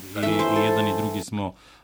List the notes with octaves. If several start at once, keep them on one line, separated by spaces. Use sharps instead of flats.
E3 A3 E5
C5
A4